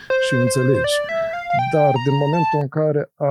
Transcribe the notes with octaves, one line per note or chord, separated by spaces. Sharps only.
C5
C5
C5
D5
E5
F5
F5
G5
A#5
A5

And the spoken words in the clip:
și înțelegi. Dar din momentul în care